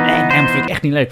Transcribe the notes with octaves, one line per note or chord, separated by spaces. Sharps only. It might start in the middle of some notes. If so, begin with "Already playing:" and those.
Already playing: E3 B3 D#4
C5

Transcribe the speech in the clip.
Nee, nee, dat vind ik echt niet leuk.